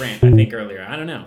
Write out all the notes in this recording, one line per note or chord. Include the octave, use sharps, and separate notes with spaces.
B2
A2